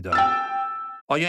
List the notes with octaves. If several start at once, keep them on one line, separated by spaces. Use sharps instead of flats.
G5 E6 A6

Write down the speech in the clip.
دارن. آیا